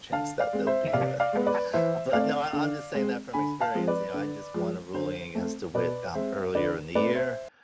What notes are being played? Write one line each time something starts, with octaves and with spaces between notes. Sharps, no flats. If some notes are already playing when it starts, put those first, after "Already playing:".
D3 F5 A5
D5 F5
G#3 C4
C5 E5
E5
C3 D5 F5
D5 F5
G#3 B3
B4 D5
E3 C5 E5
A3 C4 D5 F5
D3
G#3 C4
D3 G#5 B5
F5 A5
F3 G#3 C4
B4 D5
D3
F3 G#3
D3 C5
A3 C4
B2 B4 D5
G#3 C4 C5 E5
D3 B4 D5
A3 C4 B4 D5
C5 E5